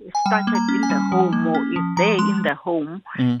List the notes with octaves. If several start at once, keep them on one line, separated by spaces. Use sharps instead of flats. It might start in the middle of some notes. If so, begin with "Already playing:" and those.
G#5
G3 G5
A#3
A#5
C#4
G#5
G3
F3
A#3
C#4
F3
F3 A#5
G#3 C6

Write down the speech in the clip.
started in the home or is there in the home mm.